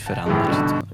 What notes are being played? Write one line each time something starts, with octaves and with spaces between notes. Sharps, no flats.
F#5 A5
A2 C3 D#3 E3 G#3
G2 B2 D3 D#4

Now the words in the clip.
veranderd.